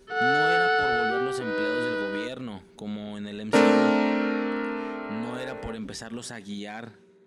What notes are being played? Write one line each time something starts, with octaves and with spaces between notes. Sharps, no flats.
A4 F#5
G4
D#4 B4
A3 C4 D4 A#4